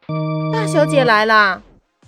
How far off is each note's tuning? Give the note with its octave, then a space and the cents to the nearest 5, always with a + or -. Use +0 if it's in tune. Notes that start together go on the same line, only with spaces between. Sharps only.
D#3 +5 D6 -15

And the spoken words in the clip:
大小姐来啦，